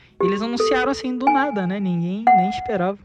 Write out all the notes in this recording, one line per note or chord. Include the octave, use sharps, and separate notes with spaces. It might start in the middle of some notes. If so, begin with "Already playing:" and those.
G4
A4
G#5
F#5